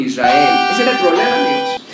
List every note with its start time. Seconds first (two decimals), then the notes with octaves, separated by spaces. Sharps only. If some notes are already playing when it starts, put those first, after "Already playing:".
0.24 G4 F#5 G5
1.15 B4 G5